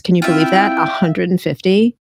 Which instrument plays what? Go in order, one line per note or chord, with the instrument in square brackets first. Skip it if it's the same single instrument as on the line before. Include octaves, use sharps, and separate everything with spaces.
[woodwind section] C4 E4 [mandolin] F4 E5 [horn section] G5